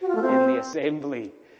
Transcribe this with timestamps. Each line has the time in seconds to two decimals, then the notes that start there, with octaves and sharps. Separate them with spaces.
0.01 F#4
0.08 F4
0.15 A3
0.22 C4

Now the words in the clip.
in the assembly,